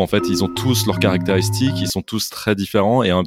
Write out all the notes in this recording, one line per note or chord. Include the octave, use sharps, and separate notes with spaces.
C4 F4
G#2
F3 C4
G#2
F3 C4